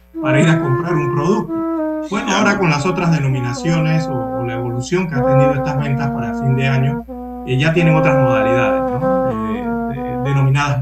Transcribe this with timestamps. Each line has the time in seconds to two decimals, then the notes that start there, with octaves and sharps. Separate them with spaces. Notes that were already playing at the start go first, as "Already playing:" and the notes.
0.14 E4
0.22 D#4
0.42 E4
0.63 F4
0.84 F4
1.47 E4
1.77 D#4
2.10 C#4
3.29 D4
3.34 C#4
3.57 B3
3.66 C4
5.12 B3
5.24 C4
5.55 C4
5.79 A3
5.85 A#3
7.07 C4
7.12 B3
7.74 C4
8.88 B3
8.99 C4
9.31 A3
9.54 B3
9.63 A#3
9.94 B3
10.25 C#4